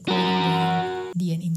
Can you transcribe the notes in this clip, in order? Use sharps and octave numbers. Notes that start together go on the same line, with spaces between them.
F#4 A#4